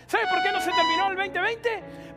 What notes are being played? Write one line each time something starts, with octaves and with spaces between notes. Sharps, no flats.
F#5
B5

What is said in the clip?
¿Sabe por qué no se terminó el 2020?